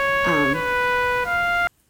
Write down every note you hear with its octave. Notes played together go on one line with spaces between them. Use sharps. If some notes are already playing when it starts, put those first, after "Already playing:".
Already playing: C#5
B4
F5